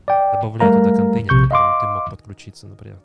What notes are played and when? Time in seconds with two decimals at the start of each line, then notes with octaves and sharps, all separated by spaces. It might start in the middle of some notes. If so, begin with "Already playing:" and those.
0.08 D5 G5
0.60 G3 A3 A#4 F5 A#5
1.29 A#1 C3 C#6 G6
1.51 D#5 F5 C6 D6